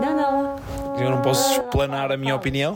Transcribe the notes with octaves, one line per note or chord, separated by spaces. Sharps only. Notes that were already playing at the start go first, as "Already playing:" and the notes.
Already playing: C#4
C#4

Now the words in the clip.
Não, não. Eu não posso Não, não, explanar fala, a minha fala, opinião.